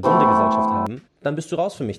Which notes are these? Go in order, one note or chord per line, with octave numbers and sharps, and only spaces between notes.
C3 E3 A3 B3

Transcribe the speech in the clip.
bunte Gesellschaft haben, dann bist du raus für mich.